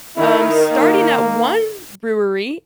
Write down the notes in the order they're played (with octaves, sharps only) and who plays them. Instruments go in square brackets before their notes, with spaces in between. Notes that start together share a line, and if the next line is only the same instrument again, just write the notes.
[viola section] D#3 [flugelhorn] E4
[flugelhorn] A#3